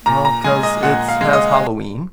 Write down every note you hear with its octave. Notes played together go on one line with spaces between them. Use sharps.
A#2 A#5
A#5
G#3 G#5
D#5
A#2 F#5
F5
G#3
D#5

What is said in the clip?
Well, because it has Halloween.